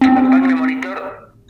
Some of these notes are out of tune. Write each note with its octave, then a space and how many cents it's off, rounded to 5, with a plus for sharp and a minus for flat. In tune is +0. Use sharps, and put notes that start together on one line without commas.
C4 -5